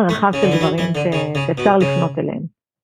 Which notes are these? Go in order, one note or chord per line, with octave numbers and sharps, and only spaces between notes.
A3
C#3
D3
E3
F#3
E3
D3
C#3
C#3
B2
C#3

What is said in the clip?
רחב של דברים ש, שאפשר לפנות אליהם.